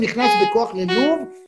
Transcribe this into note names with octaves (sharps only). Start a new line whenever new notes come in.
G#4
F#4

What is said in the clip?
נכנס בכוח ללוב,